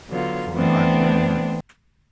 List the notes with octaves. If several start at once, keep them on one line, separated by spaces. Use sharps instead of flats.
D3 F#3 B3 F4
E3 A3 B3 C4 D4